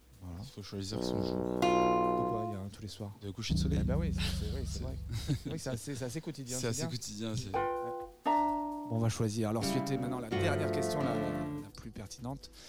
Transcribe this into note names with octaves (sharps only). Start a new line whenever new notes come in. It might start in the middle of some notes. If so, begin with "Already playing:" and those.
B1
F4
F#1 C#2 D#3 F#3
F4 B4 G5
D4 E5 A#5
C#3 G3 E4
D2
G2 F3 A3 F4 F#4
D3 C#4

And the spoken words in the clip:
Voilà. Il faut choisir son jour De quoi Il y a un tous les soirs? de coucher de soleil. Eh ben oui, c'est c'est vrai, c'est C'est-. C'est c'est assez, c'est assez quotidien. c'est assez bien. quotidien. c'est- Bon, on va choisir. Alors, si tu étais maintenant la dernière question, la, la, la plus pertinente.